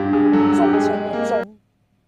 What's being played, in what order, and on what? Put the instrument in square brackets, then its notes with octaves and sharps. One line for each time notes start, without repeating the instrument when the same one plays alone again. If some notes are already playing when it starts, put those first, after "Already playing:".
Already playing: [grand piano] G2 [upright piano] F4 G4
[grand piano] G2 [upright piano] G#4
[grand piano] F#3 [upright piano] A4
[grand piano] F#3
[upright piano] G4
[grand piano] G#3 [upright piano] G#4
[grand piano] G#3
A#3